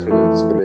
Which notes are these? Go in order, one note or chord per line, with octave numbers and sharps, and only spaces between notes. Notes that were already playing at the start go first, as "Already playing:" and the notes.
Already playing: F2
E3 A3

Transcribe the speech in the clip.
trodde att jag skulle